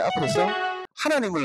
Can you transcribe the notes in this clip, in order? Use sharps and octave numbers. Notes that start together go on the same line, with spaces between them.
F#5
E5
G#4
F#4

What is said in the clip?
앞에서 하나님을